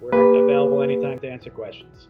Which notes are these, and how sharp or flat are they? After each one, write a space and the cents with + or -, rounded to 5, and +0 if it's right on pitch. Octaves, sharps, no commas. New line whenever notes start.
A#3 +0 G4 +35 B4 +0